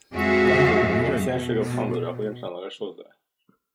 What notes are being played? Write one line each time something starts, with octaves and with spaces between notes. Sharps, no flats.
F2 G#3 F#4 G#4 E5 F5
B2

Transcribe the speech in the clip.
男主人 公先是个胖子，然后又长了个瘦子。